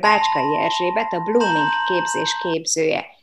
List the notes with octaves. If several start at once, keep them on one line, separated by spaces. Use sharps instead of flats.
A5 B5 C6 A#6
A#5 C6 G6 E7 F#7